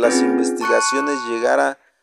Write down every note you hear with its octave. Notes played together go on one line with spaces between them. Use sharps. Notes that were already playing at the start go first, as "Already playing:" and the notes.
C4 C#4 D#4 F4 G#4 B4
A5 C#6 F#6 C#7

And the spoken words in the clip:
las investigaciones llegaran